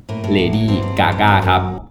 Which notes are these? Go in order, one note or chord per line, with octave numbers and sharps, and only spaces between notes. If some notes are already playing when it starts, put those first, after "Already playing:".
A2 A#3
A2
F#3
F#3
G2 C4
F#3
G2
G2
F#2 F#4
F#2